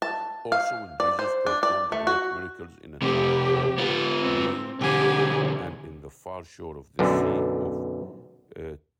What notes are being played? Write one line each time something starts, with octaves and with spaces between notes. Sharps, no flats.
A5
F5
D5
C5
D4
D5
A3
F#4
F2 C3 G4
B3 F4
C4
B1 D3 G4 G#5
B1 F#2 D3